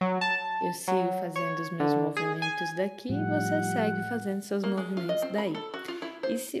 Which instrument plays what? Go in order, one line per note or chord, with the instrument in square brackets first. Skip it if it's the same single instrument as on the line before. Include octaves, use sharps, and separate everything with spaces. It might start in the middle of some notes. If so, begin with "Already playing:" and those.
[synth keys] F#3
A5
F#3
C#5
D3
G#4
G#5
[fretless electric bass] A2 [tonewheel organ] F3 G3 [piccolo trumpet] F#5
[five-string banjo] A#3
G#3
F4
D#5
C4
B5
A4
F#4
F4
E4
C5